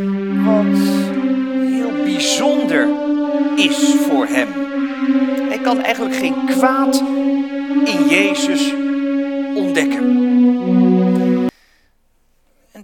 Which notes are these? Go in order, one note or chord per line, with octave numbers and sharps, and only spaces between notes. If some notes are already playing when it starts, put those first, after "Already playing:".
Already playing: G3
C#4
C4
C4
D4
C#4
C#4
C4
C#4
C#4
D4
C#4
B3
F#3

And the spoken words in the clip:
wat heel bijzonder is voor hem. Hij kan eigenlijk geen kwaad in Jezus ontdekken. En